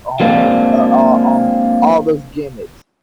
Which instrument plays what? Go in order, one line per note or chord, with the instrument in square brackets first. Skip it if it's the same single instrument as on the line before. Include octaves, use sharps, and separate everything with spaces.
[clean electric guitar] F#3 G#3 A#3 C4 D4